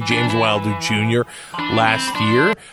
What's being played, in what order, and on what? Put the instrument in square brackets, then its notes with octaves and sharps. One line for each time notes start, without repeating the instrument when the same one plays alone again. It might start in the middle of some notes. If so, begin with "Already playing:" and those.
Already playing: [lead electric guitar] E3
[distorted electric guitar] D4
E4
[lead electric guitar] F3
[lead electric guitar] E3 [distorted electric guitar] D4
[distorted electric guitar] C4
[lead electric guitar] G3
[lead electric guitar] F3 [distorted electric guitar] D4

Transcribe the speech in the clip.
James Wilder Jr. last year.